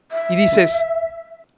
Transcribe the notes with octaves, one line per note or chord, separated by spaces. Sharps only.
E5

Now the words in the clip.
Y dices,